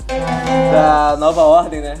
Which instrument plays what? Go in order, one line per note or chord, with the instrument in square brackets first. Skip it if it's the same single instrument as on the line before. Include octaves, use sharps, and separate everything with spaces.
[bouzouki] C4
[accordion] E3
[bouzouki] B3
[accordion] E3
[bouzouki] C4
[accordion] C#3